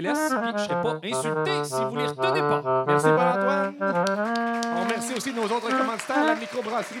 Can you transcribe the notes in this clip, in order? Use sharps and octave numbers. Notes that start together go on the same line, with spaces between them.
D4
D#4
C4
G#3
A#3
G#3
F3
D#3
C3
D#3
D#3
D3
C3
D3
C3
D#3
D3
C3
D3
D#3
F3
G3
G3
F3
G3
G#3
A#3
C4
D4
D#4